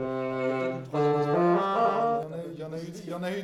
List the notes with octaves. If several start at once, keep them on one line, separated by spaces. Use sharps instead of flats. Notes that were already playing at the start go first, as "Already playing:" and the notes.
Already playing: C3
D3
D3
D3
F3
G3
A#3
G3
A#3